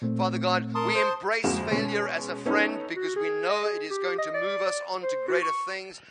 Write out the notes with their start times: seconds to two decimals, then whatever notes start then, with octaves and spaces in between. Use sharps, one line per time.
0.02 A#2 A3 C4
0.75 A#4 A5 C6 D#6
0.95 C5
1.44 G1 F2 G#3 A#3 F#4 E7
1.71 B2 G#3 C#4
2.46 B3 C#4 D#4 A4
2.96 F#4
3.16 G#4
3.49 D#5
3.65 G#4
3.90 G4
4.18 D#5
4.34 D5
5.03 C5
5.28 F#4
5.43 C#6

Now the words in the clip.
Father God, we embrace failure as a friend because we know it is going to move us on to greater things.